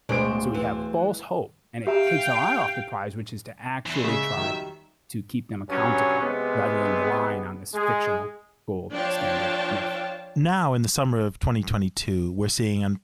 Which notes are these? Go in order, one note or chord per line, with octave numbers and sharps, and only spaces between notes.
D1 B2 G#3 D4 C5 D7
E3
G4 E5 F5 G5 A#5
E2 E3
C#3 G#3 E5
D#3 F#3 G3
G2 F#3 C#4
C3 G#3 B3
G#3 G#4
F3 D4 C#5 F5 G5 A5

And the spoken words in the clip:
So we have false hope, and it takes our eye off the prize, which is to actually try to keep them accountable rather than relying on this fictional gold standard myth. Now, in the summer of 2022, we're seeing